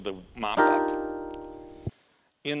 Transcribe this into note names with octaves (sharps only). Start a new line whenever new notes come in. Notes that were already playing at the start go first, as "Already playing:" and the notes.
D4 D#4 F4 G4 A#4